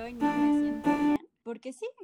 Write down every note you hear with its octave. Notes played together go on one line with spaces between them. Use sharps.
D4
D4